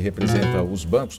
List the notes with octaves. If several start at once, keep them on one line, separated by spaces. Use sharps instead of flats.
A2
A#2
G#3
B2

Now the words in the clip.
representa os bancos